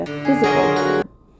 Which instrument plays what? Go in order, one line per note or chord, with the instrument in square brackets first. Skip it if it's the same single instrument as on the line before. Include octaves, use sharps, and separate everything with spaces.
[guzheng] D3
[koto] G#4
[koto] F#3 A#4 D#5 [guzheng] F4 [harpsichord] G#4
[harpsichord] F#4